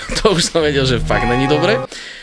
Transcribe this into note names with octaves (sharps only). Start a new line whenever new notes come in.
D#2
F#4 G#5
C3 C5 D#6